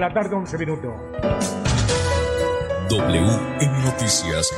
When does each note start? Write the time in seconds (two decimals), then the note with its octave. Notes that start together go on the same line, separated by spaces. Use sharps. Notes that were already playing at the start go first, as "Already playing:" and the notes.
Already playing: E2 B2 G3 B3
1.14 D#5
1.22 F#2 D3 G3 B3 D5
2.11 C#5
2.40 C#5
2.69 C#5
2.98 E2 C3 D#3 D5
3.28 C#5
3.86 E5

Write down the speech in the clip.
la tarde, 11 minutos. WM Noticias